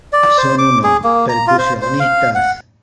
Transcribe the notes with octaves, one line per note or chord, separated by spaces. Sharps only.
D5
C5
D6
G#4
A#3
A#5
F4
C5
C5
F5
F#5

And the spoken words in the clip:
son unos percusionistas